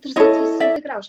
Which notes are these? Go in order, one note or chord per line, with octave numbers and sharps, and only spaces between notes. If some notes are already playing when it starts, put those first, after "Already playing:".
E4 A4 C#5 D#5
D5 E5